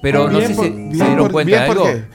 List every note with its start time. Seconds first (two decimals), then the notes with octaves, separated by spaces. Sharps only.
0.11 G#2 G#3 F5
1.00 C#3 G3 B3 C#4 D4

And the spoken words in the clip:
Pero no Bien sé por- si bien se dieron por- cuenta bien de algo.